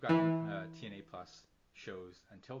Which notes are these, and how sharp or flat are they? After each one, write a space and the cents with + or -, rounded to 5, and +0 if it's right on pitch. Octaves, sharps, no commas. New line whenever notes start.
E3 -15